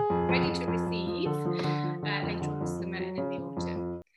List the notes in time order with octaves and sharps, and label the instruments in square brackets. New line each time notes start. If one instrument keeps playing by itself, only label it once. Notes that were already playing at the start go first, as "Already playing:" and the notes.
Already playing: [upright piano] G#4
F2
F2
F2
F2
F2
F3
D3 A4
F3
D3
F3
D3
F2
D3
F2
F2
F#3
C#3
C#3
F2
F2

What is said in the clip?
ready to receive uh, later on this summer and in the autumn.